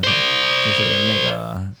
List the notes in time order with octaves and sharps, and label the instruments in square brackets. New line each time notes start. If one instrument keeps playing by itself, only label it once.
[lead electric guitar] C5 D5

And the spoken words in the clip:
OK，就是那个